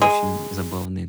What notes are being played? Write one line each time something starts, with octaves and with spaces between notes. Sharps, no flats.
G#3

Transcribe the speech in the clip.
очень забавные,